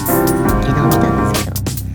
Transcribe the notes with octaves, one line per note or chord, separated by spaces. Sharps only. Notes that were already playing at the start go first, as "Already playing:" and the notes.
Already playing: G2
E3 G3 C4 F4
G#2
E3 G3 A#3
G#2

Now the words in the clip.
昨日見たんですけど